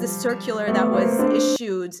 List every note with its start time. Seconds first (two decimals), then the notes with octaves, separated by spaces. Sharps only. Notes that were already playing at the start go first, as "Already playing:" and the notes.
Already playing: F3 G3
0.68 A3 B3
0.94 A#3 C4
1.19 C4 D4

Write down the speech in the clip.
this circular that was issued,